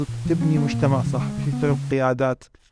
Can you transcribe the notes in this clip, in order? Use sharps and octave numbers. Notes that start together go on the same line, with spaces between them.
A#2
F3
C#4
A#3
A#2
F3
C#3
G#3
C#3
B3
C#3